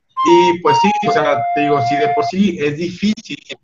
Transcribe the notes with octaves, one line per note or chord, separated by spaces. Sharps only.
C6
A#5
A#5
G#5
F5
D#5
F5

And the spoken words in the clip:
Y pues sí, o sea, te digo, si de por sí es difícil